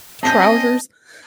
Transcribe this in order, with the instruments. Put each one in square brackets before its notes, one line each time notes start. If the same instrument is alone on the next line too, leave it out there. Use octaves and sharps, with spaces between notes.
[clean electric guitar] C4 C#4 [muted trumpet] D#5 [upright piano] A5 G6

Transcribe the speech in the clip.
trousers,